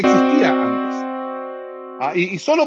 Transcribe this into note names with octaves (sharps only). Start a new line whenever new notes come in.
C4 F#4 C5 D5 D#5